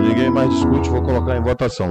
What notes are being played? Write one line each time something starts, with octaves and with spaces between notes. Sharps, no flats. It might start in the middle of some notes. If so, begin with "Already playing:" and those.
Already playing: F#2 B3 E4
E4
E4
F#2
E2
E2